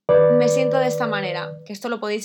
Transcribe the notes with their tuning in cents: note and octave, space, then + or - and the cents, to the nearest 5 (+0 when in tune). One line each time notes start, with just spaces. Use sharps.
D#3 +0 B4 +0 D5 +5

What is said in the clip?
me siento de esta manera, que esto lo podéis